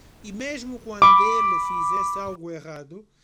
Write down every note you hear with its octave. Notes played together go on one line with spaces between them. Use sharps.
B5 D6